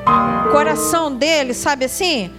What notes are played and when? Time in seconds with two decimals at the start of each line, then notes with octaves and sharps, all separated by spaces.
0.06 D#2 C6 D#6
0.26 F1
0.45 A3
0.64 D#3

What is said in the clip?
o coração dele, sabe assim?